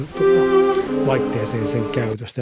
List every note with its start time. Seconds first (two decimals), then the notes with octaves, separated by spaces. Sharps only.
0.13 F3 C4 G4
0.83 D3 G#3 C4
1.54 D3 G#3 D4